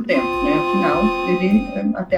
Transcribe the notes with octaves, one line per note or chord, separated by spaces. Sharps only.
C4 F4 D#6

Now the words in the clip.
tempo, né? Afinal, ele, até